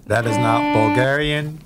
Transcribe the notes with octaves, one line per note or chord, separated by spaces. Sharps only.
D4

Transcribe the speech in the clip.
That is mm. not Bulgarian.